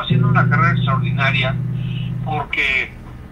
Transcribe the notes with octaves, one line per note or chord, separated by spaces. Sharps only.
B2 D#3 F3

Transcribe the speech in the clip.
haciendo una carrera extraordinaria porque